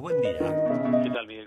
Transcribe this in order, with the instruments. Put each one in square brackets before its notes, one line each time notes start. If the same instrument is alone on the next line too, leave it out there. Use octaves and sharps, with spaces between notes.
[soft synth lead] B4
D#5
[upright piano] D#3
B2
[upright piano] C#3 [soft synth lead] E5
[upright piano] B2 [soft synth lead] E5
[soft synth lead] D#5